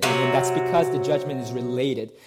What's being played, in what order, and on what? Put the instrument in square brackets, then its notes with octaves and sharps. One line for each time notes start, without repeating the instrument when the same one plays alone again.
[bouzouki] C3 F#3